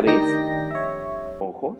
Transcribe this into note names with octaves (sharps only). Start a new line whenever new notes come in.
D#3 D#4 D5 G5 A#6
C#5 E5